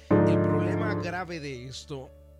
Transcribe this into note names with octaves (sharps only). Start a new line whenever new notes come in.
G#2 D3 F3 D4 D#4